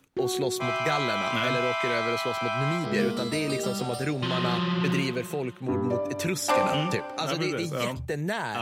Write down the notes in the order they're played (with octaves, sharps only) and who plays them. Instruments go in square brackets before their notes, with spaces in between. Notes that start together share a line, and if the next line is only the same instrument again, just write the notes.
[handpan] F#4
[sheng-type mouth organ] E5 G5 G#5 B5 C6 D6
[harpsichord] C#2
A#3
E4
D#4
G4
G3
B2
D5
[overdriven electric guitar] F3 F#3
[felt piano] G2
D5
[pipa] C4 D4 G4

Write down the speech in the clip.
och slåss mot gallerna Nej. eller åker över och slåss mot numibier, utan det är liksom som att romarna bedriver folkmord mot etruskerna. Typ. Alltså Mm. Ja, det, det är ja. jättenära.